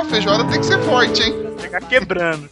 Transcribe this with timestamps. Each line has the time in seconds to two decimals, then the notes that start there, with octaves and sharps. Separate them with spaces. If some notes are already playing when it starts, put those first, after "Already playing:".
Already playing: D#4
0.11 F2
0.30 C#3
0.48 A2 A4
0.67 A2
0.74 B4
0.86 D4 A#4
0.98 A4
1.04 A3
1.10 G#4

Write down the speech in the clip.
A feijoada tem que ser forte, hein? Chegar quebrando.